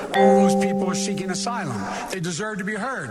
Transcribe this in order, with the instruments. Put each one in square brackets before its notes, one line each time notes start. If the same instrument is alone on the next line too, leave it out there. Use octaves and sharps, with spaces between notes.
[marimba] G3 G4 C5